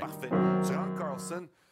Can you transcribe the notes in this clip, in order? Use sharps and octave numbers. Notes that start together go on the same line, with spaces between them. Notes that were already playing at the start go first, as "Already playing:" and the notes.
Already playing: G2 D#3 D#4
F#2 D#3 F#3 C4